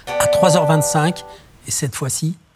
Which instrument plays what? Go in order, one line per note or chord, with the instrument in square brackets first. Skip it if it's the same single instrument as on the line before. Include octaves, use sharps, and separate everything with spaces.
[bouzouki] B3 D4 G4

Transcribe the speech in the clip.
à 3h25 et cette fois-ci,